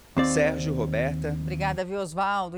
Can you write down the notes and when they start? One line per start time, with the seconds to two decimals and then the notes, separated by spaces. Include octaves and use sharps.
0.17 D#2 C4 D5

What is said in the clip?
Sérgio, Roberta. Obrigada, viu, Oswaldo.